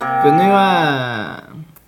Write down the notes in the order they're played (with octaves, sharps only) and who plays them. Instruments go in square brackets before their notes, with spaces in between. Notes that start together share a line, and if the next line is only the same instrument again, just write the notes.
[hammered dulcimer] C3 A#3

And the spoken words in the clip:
pero no iba